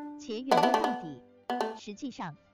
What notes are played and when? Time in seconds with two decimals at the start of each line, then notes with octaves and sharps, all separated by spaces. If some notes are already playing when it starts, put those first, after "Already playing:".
Already playing: D4
0.51 B3 E4
0.57 D4
0.63 B3 E4
0.74 A3 D4
0.84 B3
1.50 B3
1.61 A3